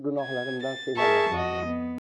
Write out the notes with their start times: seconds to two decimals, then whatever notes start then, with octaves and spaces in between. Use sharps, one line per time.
0.21 G#6
0.63 A6
0.97 G#4 A#4 E5 A5 C#6
1.31 F2 F#4 D#5
1.67 B3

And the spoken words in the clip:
gunohlarimdan qiynalyapman dedilar.